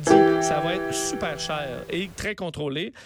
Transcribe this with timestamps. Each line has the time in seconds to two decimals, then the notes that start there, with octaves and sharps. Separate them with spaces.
0.07 E3 G4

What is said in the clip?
dit, ça va être super cher et très contrôlé?